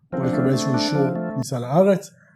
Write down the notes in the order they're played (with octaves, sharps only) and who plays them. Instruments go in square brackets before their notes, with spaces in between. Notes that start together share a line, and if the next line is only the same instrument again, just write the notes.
[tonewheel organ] F3 [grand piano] C4
[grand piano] D4
[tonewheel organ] A3 [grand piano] C4
[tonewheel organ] A3
D4
F3
A3